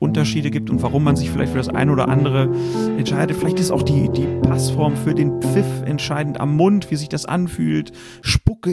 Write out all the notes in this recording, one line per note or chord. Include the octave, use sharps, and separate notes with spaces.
A2
A2
E2
E2
B3
F#3
C3
F3
A3
F#3
F#3
F1
F3
C3
A3
F3
C3